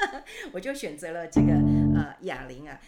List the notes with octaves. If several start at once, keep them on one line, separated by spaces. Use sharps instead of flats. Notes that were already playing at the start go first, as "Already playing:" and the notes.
F#1 C#3 A3 D4